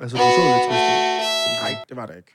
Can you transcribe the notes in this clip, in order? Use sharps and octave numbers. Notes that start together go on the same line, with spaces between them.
B3 F#4
A3 F#4
E5